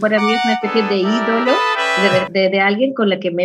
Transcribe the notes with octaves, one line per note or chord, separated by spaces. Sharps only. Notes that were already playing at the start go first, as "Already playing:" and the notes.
F#5 A#5 D6
B3 D4 D#4 G#4 A4
E4 G4 A4 A#4 D5 E5
F4 A4 B4 A5 B5 D#6
C#4 B4 D5 E5 G5 B5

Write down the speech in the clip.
para mí es una especie de ídolo de, de- de alguien con la que me